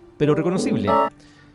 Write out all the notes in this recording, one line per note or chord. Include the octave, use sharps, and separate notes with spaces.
G3
A2 G#3 B3 D4
A3 C#4 A4 D5 E5 A#5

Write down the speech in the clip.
pero reconocible.